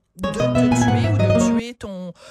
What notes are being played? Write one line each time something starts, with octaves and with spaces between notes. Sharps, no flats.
G#3 C#5
B2 D#5
B3 E5
A#2 G#5
G#5
G#2 F#5
G#2 E5
F#3 D#5
D#5
A#3
C#5